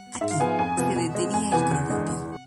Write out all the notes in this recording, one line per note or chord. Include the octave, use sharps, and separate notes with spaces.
G#2 E5
F5
F3 B3 G#5
F2 G#5
C3 F3 B3
B2
G#3 C4
F2 G#5
C3 E3 B3 G#5
E2
D3 G#3
E2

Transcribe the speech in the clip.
Aquí se detenía el cronopio,